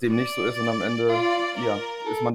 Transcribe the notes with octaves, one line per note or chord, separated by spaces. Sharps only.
D5
F4 D5
A#4
A4